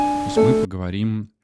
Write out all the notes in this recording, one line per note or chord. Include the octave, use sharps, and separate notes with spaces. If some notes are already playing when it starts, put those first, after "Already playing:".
Already playing: D4 G#5
A3 A4